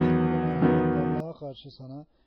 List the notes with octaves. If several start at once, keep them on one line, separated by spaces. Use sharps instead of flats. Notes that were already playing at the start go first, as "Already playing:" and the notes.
Already playing: E2 D#3 F#3 B3
E2 D#3 F#3 B3